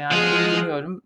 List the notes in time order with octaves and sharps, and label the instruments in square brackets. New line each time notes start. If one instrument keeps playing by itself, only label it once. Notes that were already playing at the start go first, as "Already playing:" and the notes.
[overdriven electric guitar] F3 [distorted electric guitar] G#3 D#5 [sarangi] F4 [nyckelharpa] G#4 F#5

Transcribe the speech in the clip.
Yani uyduruyorum.